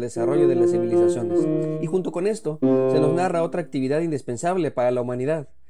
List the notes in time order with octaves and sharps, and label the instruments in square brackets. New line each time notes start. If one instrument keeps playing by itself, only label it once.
[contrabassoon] F3
F3
F3
F3
F3
F3
D#3
C3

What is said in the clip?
desarrollo de las civilizaciones. Y junto con esto se nos narra otra actividad indispensable para la humanidad,